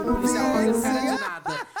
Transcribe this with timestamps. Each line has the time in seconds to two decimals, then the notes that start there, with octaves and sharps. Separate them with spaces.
0.04 A#3
0.08 B3
0.23 B3
0.39 C4
0.54 A3
0.68 A#3
0.84 C4